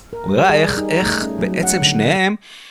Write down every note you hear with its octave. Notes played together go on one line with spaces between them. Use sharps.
A#4
G3
G#4
D#4
A3
C#4
F#3
F#5
D3